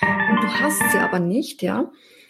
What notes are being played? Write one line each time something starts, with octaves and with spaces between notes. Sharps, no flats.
G3 A#5
A5
A#3 D4
C6
G3 A#5
A#3 D4 A5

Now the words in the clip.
und du hast sie aber nicht, ja,